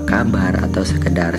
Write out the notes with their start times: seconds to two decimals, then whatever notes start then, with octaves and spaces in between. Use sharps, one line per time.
0.08 G3 B3
0.25 E2 B2
0.88 E2 D3